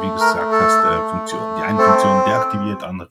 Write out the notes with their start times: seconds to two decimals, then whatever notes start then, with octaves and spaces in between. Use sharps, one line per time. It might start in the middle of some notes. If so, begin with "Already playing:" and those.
Already playing: A3
0.20 A#4
0.37 A3
0.51 A4
0.83 A3
1.30 A3
1.78 C4 A4